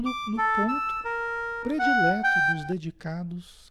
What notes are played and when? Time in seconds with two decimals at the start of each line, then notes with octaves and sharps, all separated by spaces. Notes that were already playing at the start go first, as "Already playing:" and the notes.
0.06 D6
0.38 A4
0.68 E6
1.05 A#4
1.79 F#5
2.24 G5